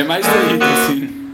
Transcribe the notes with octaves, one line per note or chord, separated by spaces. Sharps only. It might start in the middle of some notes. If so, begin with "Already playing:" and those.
D3 G#3 A#3
D#2 B3 F#4